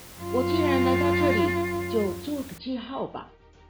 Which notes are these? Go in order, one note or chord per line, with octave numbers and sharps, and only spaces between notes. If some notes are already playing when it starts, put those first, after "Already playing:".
F#2 F4